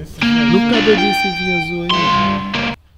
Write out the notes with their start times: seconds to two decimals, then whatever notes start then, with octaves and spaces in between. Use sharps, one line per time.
0.23 A#3
0.74 D4 F4
0.98 G5
1.90 G2 C6
2.55 C#2 A#3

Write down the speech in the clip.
Esse vinho azul. Nunca bebi esse vinho azul aí, Porra. mano.